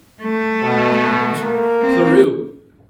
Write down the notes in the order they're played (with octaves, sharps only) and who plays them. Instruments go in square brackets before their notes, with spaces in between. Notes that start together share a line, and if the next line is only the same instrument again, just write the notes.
[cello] A3
[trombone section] B2
A#3 A#4
[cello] C4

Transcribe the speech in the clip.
Yes. All right, pleru.